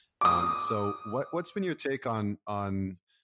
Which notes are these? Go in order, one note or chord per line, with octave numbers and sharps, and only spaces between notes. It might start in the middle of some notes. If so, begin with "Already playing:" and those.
D6 D#6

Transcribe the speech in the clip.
Um, so, what what's been your take on on